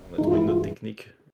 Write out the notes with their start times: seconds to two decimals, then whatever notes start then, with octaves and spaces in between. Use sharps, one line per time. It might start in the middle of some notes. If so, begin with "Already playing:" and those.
0.18 G2 E3 G#3 D#4
0.27 F4
0.34 E4
0.48 F4